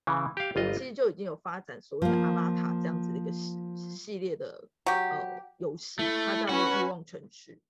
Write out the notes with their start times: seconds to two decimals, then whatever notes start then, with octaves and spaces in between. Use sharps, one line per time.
0.07 C#3 E3
0.37 G4 F5
0.56 G1 F4 D#5
2.02 F3 A#3
4.86 F#3 G4
5.99 A3 E4
6.49 C#4 F#4 B4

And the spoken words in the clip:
我们其实就已经有发展所谓的 Avatar 这样子的一个系系列的 呃游戏，它叫做欲望城市。